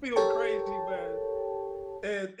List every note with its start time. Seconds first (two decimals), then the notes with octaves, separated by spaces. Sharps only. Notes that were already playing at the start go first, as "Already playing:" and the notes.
0.16 G4 A4 A#4 C#5 G5 A5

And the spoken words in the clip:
feel crazy, man. And